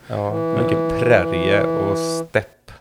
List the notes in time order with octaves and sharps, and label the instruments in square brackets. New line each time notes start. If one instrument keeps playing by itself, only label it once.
[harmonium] E3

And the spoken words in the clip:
Ja, mycket prärie och stepp